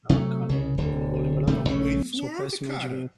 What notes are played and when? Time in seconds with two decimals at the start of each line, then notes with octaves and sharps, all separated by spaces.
0.09 C3 F#3 G3 A3
0.49 C2 C#3
0.78 D1 D3
1.47 D#1 C3 G3 A3
1.69 A#1 C#3 A3 C#4